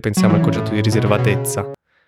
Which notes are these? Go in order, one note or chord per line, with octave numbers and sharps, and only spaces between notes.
F#3
E3
C#3
A2
B2
C#3
B2
C#3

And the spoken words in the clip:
pensiamo al concetto di riservatezza,